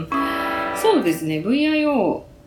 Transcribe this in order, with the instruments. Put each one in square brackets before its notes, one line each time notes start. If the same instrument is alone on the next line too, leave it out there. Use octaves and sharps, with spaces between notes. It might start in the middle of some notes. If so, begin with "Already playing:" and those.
[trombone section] B1 G3 [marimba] C#4 D#6 [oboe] E4